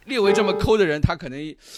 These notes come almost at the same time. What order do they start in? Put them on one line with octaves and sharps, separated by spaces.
G3 A4 G#4